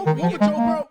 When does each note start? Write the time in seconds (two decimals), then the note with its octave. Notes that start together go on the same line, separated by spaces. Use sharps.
0.06 D#3
0.23 F3
0.41 G#3
0.57 A#3